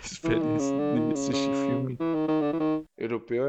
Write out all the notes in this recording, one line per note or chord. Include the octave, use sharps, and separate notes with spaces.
E3
D#3
C#3
D3
D#3
C#3
C#3
E3
D#3
D#3
D3
E3
D#3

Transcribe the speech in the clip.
experiência de assistir filme europeu